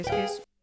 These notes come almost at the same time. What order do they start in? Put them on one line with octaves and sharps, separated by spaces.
B4 G5 F5 G#4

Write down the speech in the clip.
es que es,